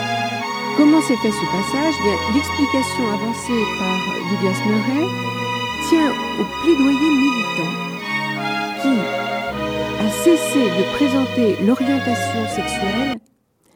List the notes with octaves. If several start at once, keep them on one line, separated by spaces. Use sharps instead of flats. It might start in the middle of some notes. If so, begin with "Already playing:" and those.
Already playing: A#2 G#3 B3 F5 G#5
C#3 G#3 B3 A#5 C#6
D#2 C#3 G#3
F2 C#3 G#3 B3 D#4
F#2 C#3 F#3 C#4
D#2 C#3 F#3 B5 D#6
B2 A#3 C#4 A#5 C#6
A#2 F#3 B3 B5 D#6
D#2 D#3 G#3 C#4
C#2 C#3 F#3 B5 D#6
C#3 F3 A#3 C#4
C#3 G#3 D#4 A#5 C#6
F5 G#5
B2 G#3 D#4 C#5 F5
C#2 B2 G#3 D#4 B4 D#5
B2 G#3 B3 D#4
G#2 F#3 A#3
G#2 F#3 C#4 C#5 F5
C#2 B2 A#3 D#4 D#5 F#5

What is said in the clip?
comment s'est fait ce passage? Bien, l'explication avancée par Douglas Murray tient au plaidoyer militant qui a cessé de présenter l'orientation sexuelle